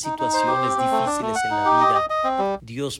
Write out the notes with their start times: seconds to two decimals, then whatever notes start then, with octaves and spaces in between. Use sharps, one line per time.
0.04 D#4
0.19 D#4
0.33 C5
0.47 G4
0.62 C4
0.77 C4
0.91 A3
1.06 D4
1.22 A3
1.35 F#5
1.50 D#4
1.65 G4
1.81 D#5
1.94 D#5
2.10 D#5
2.24 C4
2.38 G3